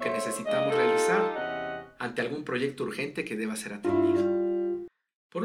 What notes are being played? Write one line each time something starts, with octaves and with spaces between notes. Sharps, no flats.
D3 A3 C5 C#5 E5
G#3 A#3 D4 D#5
D#4 F4 G4 A4
E2 C3 C#4 D#5 F#5
G2 E4 F4
G3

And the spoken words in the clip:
que necesitamos realizar ante algún proyecto urgente que deba ser atendido. Por